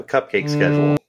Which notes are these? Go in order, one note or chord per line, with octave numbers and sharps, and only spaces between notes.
D3